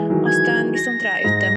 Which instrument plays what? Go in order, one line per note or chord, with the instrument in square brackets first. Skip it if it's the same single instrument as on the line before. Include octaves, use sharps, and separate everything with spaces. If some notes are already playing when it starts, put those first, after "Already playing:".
Already playing: [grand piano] E3 G#3
D#3 F#3
[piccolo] G#6
A#6
[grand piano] G#2